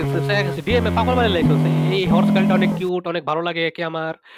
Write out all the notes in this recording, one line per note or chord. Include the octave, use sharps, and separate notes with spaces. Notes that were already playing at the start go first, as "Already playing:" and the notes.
C#3
F2
D#3 B3 D4
E3 G#3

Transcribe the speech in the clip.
ডিএমএ বানাই লাইছস এই হর্স গার্লটা অনেক কিউট অনেক ভালো লাগে একে আমার।